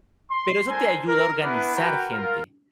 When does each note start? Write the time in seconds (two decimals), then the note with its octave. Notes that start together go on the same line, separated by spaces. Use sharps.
0.31 C6
0.69 D4 A4 A#4 C5 G#5
1.08 A#4
1.42 B3 D4 E4 B4
1.76 F#4 A#4 B4 F#5 G5 A#5
2.12 F4 A#4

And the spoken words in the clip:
Pero eso te ayuda a organizar gente.